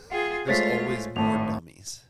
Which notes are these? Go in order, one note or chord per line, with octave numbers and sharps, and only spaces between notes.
F4 G#4 F#5 G5
G#3 A3 F4 C5 C#5 A6 B6
G#1 A2 A5 F7